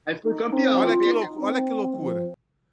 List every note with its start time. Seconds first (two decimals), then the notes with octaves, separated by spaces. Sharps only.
0.24 D#4
0.52 C4
0.82 F4
1.11 D#4
1.40 C4
1.94 D#3
1.98 F3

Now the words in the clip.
Aí foi campeão. Olha, que, louco, olha que loucura.